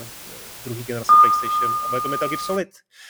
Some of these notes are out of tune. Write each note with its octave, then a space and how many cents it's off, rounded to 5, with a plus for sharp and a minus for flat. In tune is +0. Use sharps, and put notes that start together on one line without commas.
D#6 -40